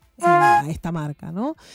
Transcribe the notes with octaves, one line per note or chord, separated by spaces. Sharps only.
F4 F5
G#5